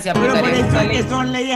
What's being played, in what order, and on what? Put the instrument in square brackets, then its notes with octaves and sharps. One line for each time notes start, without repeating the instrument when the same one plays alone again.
[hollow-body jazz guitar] C#2 G#3 [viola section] D#3 A3 D#4